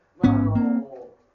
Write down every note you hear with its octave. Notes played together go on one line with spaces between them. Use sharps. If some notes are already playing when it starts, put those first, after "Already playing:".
A1 G#2 B3 C#4
A#3 C4